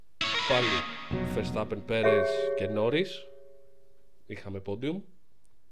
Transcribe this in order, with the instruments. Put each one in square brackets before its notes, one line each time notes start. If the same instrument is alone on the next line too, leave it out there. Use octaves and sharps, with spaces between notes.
[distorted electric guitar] E4 C#5
A#4 B5
C#3 C#4
D#2 D#3
[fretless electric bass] F1 B2 F#3
[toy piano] G4 G#4 C#5 E5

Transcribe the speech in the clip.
πάλι Verstappen, Perez και Norris είχαμε podium